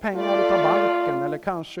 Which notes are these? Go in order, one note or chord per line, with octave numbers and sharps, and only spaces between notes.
A3 F4 D5